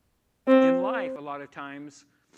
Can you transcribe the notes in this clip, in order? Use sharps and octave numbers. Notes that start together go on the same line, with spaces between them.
C4